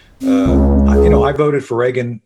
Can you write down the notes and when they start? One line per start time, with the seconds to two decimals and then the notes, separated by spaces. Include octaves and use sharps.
0.21 C4
0.46 C#2
0.94 G#4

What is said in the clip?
Uh, I, you know, I voted for Reagan.